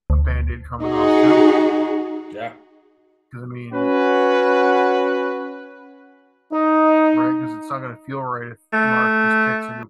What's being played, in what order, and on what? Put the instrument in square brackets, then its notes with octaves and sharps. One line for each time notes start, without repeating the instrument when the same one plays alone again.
[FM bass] D2
[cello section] D#4 F#4 G#4
[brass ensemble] C#4 F#4 B4
[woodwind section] D#4
[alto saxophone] A3